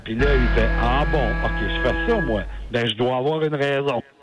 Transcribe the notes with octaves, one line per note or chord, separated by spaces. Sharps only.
G1 E3 F5 G#5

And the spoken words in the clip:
Puis là, il fait Ah bon, OK, je fais ça, moi. Ben, je dois avoir une raison.